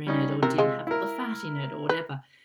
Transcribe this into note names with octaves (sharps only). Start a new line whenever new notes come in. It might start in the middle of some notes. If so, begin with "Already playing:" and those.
G3 C#4 D#4
C3 A#4
G#3 F4
E4 A#4
B4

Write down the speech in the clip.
in it or didn't have all the fat in it or whatever